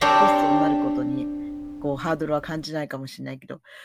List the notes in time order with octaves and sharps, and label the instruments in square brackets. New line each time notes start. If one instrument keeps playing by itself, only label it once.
[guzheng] C4 D4 G4 A#4 C5 C#5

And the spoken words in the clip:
ホストになることにこうハードルは感じないかもしれないけど、